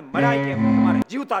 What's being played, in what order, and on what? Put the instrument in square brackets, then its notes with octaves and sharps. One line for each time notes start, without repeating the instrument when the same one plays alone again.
[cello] C#3
A2 C4